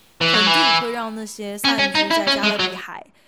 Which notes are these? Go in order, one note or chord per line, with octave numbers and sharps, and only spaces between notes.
E3
F#3
E3
C#4
C#4
D#4
E4
C#4
G#3
F#3